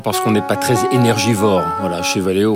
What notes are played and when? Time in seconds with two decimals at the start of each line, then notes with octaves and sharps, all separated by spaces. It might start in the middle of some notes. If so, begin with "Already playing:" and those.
0.12 F#4
0.33 C#4
0.53 C#4
0.74 F#4
0.94 C#4
1.15 C#4
1.35 C#4
1.56 A4
1.77 C#4
1.98 C#4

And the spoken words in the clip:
parce qu'on n'est pas très énergivore. Voilà, chez Valeo,